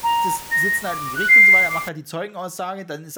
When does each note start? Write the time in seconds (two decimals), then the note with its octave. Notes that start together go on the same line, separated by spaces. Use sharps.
0.03 A#5
0.50 A#6
0.86 D6
1.15 F#6
1.28 C7
1.68 D6